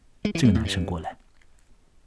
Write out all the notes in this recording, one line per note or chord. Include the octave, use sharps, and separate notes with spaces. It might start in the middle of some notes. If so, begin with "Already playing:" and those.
G#3
E3
G#3
A2
G2